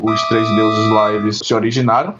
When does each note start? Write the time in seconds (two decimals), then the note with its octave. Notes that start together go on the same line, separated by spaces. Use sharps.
0.07 E5 D6 D#6